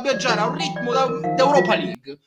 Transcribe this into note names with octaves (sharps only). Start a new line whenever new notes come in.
E3 F#3 D5
E3 F#3 A4
B5
G5
D5
A#4
D#3 F3 A#4
D#3 F3 F5
E3 F#3 A#4
F#3 G#3 F4
G3 A3 E5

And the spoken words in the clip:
viaggiare a un ritmo da, Europa League.